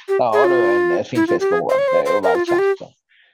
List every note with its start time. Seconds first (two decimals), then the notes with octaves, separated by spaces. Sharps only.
0.09 G4
0.33 G#4
0.44 F4
1.16 E4
1.28 F4
1.40 G4
1.52 G#4
1.70 C5
1.78 C#5
1.88 C5
2.06 C5
2.23 A#4
2.35 F4
2.47 F4
2.59 G4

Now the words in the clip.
Der har du en, et fint fiskeområde. Det er jo velkjent. Så.